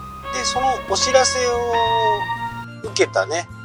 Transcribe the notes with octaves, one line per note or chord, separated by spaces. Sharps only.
C#5
C#5
A#5